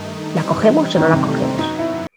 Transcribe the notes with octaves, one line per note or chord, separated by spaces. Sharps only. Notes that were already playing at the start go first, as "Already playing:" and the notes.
Already playing: G2 D#3 A3 D#4
E3 G3 C4 D#4
D#3
C3
A3
C4
F#2 F#3 B3 D#4
E4